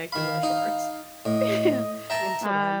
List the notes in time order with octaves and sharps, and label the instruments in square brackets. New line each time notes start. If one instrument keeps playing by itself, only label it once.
[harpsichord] D#3 B5 [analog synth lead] F5
[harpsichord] D#4
[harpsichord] A2 [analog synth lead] D#5
[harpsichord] E5 G5 A5 [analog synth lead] A#5